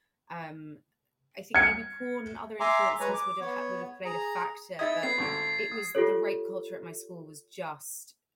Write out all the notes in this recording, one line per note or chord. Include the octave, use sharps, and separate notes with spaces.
G#6 C#7
E5 G#5 A#5 C6 D6
G#3 B4 C#5 G#5 A#5
D6
B3 C#5
G#4 A#5
D#4 E4 D#5 G#6 A6
B3 C7
G#1 D3
D#6
F4 G4 A4 C#5